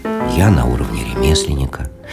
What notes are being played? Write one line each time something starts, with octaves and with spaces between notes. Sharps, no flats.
A3
B2
G2
G3